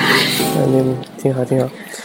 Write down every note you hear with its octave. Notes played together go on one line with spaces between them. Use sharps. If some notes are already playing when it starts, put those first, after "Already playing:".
Already playing: C3 D#3 G3 B3
D#3 A3 C4 F#4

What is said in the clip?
嗯，挺好挺好。